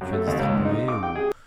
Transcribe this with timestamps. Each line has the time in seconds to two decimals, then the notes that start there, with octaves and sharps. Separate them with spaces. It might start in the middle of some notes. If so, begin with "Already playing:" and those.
0.01 F#2
0.13 A3
0.27 D#2
0.39 C#2
0.52 G#2
0.65 D#4
0.88 D6
1.03 G5
1.15 G#4